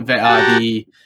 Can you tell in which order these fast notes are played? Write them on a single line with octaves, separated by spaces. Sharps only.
A5 F#4 G4 A#5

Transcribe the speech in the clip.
Uh, the